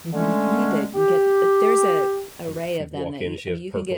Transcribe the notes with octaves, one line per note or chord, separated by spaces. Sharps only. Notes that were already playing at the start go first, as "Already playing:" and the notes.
D3 G#3 A3 C#4
G4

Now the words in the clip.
hmm We need to get. There's a array of them Walk that in, you, she has you can purple get.